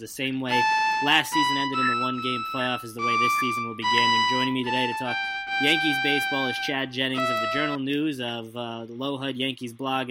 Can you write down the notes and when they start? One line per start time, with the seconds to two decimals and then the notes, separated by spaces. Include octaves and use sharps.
0.50 A5
1.33 B5
1.74 E6
2.16 E6
3.00 D6
3.83 B5
4.65 A5
5.07 G5
5.49 G5
7.15 E5